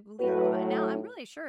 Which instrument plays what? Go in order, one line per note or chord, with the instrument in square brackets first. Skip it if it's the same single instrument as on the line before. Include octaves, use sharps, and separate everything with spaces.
[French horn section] A2 F#3 A3 F#4 B4